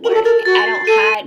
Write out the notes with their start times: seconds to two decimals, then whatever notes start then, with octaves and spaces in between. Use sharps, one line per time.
0.04 A#4 F#7
0.10 F#4
0.14 A4
0.24 A#4 A6
0.45 F#4 A6
0.66 C7
0.87 A4 D#7